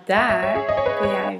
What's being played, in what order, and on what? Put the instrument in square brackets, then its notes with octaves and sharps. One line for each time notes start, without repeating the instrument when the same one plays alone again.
[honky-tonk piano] E5
E5
C#5
G#4
D#5
C#5
B4
C#5